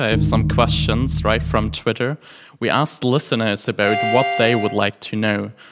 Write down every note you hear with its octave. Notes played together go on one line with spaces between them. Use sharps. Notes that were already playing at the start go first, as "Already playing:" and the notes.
D1 G#2 D3 D#3
G4 F5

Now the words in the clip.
I have some questions right from Twitter we asked listeners about what they would like to know